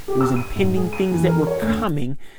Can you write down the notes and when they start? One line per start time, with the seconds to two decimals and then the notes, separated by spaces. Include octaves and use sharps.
0.08 G4
0.21 E6
0.36 D#7
0.56 G#2
0.76 G#4
0.93 D#7
1.11 E3
1.26 A#4
1.47 C#5
1.62 D2